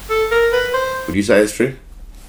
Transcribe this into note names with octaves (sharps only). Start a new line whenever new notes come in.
A4
A#4
B4
C5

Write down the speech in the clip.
Would you say that's true?